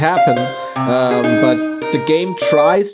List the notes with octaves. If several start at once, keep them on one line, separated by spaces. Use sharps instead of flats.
F5
C5
C3
G#4
D#4
A#4
D5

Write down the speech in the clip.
happens, um, but the game tries